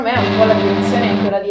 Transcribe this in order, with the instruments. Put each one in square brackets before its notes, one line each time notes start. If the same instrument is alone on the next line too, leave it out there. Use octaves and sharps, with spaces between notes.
[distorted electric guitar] G#2 G3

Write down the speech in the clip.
me un po' la direzione è quella di